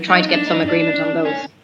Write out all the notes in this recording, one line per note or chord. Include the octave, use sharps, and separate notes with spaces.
D#4
D4
D#4
D4
C#4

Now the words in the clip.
trying to get some agreement on those.